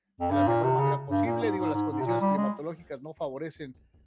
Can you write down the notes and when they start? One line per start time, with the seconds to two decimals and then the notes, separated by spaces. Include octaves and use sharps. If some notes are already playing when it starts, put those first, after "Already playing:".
0.21 F2
0.31 G2
0.48 A#2
0.63 C3
0.78 C#3
1.10 G2
1.26 A#2
1.42 G#2
1.58 G#2
1.73 G#2
1.90 G#2
2.00 C3
2.05 A#2
2.21 G3
2.37 G#3